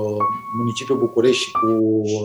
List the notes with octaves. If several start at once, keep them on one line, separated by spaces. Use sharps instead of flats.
C#6
D6